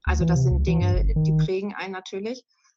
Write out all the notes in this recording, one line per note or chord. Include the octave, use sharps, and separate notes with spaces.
D2
E3
C3
C#2
E3
G2
G1
D#3